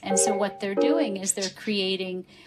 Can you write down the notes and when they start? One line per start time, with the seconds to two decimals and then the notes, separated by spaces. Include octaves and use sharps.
0.10 G4 A#4 C#5 G5
0.27 G5
0.77 D4 F4 A#4 C#5